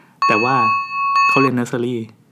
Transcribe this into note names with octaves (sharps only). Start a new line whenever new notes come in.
C#6
C#6